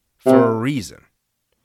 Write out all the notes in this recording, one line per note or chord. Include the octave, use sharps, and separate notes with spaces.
C3